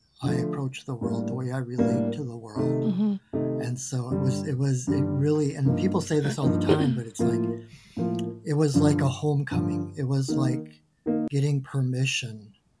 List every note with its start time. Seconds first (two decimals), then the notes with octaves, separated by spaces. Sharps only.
0.24 D3 F3 A3
1.01 A2 G3 A#3 D4
1.78 A2 G3 A#3 D4
2.56 C3 D#3 A3 D#4
3.33 C3 D#3 A3 D#4
4.10 G2 D3 G3
4.87 G2 D3 G3
5.65 G2 F3 A#3 D#4
6.42 G2 F3 A#3 D#4
7.19 A2 F3 A#3 F4
7.97 A2 F3 A#3 F4
8.74 G2 D3 F3
9.51 G2 D3 F3
10.28 D#3 A#3 D#4
11.06 D#3 A#3 D#4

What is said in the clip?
I approach the world, the way I relate to the world. hmm And so it was it was it really and people say this all the time, but it's like it was like a homecoming. It was like getting permission